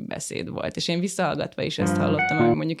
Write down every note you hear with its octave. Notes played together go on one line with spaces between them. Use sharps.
G2 F3
F#5
A#2 F4